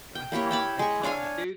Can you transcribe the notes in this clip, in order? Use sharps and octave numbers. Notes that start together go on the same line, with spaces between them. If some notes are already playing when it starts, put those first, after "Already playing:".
G5
A#3 E4 G4 C#5
G5 A5 B5
G#3 C#6
D4 C#5 F5 G#5